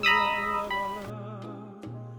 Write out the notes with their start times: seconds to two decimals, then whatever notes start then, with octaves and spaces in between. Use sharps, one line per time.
0.03 A#5 B5 D#6 E6
0.71 B5